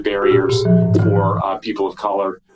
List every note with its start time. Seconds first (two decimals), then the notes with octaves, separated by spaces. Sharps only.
0.22 F#4
0.31 A#2 G4
0.49 A#2
0.65 F3
0.82 G#2
0.99 E3
1.16 E3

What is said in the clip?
barriers for uh, people of color,